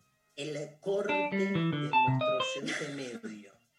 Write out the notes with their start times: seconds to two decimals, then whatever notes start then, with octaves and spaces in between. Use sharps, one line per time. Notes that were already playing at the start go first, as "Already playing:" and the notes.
1.09 D4
1.32 G3
1.55 E3
1.73 D3
1.93 A5
2.08 C3
2.21 D#5
2.40 C5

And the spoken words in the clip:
el corte de nuestro oyente medio,